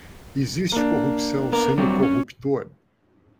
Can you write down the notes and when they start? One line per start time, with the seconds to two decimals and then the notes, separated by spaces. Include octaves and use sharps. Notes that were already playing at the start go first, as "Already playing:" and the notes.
0.72 A#3 D4
1.52 B3 A#4
1.78 F#3 G3 C4
2.03 C#4